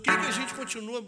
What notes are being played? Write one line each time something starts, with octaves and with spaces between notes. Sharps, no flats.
F#3 A3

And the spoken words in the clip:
que, que a gente continua